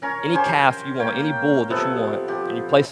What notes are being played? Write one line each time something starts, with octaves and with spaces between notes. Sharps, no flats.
C#4 A#4 C#5
C#4 G4 C5
A#3 C#5 G5
C3 F3 B3 A4
F3 G4